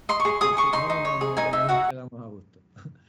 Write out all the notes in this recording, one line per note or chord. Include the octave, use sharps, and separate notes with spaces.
D#5 C6
C#6
G#4
G#4 D#6
G#4 C#6
D#4 C6
D#4
C#5
G#4
D#4 G#5
D#4 E5
F#4 F#5